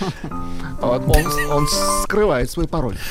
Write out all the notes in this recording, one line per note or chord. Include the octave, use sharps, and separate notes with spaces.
F2 D#6
C3 G3 D4
D3 D6
D6
C6
G3 D4
D6
C6